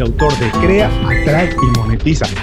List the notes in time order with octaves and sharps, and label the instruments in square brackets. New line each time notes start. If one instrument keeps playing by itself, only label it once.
[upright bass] D#3 G3 [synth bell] A5 G#6
[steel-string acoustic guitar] A2 E3 [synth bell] C#6
[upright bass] A2 F4 [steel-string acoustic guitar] E3 C4 [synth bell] F#7
[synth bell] A6 B6 C7
[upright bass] A#3
[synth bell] C#6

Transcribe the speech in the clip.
autor de Crea, Atrae y Monetiza.